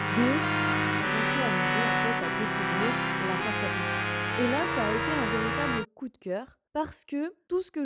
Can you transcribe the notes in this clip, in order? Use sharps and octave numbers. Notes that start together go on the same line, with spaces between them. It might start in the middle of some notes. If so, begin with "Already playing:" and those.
Already playing: G#2 D#3 G3
F#4
F4
F#4
D3 F#3 B3 G4
F#4
C3 E3 G3
F4
F#4
G#2 F3 G#3 G#4
G4
G#4
A4
E2 C#3 E3 A#4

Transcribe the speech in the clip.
Donc, j'en suis arrivée en fait à découvrir la force athlétique. Et là, ça a été un véritable coup de cœur parce que tout ce que